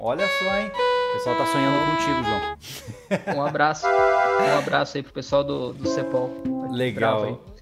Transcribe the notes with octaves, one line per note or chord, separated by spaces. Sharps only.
C#5
B4
E4
G#4
G4 B4 E5 F5
C#4 E4 C5
C4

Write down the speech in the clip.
Olha só, hein? O pessoal tá sonhando contigo, João. Um abraço. Um abraço aí pro pessoal do, do Cepol. Legal.